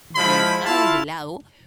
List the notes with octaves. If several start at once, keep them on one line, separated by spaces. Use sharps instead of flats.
F3 G#3 E4 B5
E4 F4 F5 A5